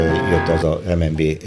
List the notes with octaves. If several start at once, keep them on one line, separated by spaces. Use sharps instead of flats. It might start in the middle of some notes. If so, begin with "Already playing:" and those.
Already playing: D#2 G#6
C3
F2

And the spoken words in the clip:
jött az a MNB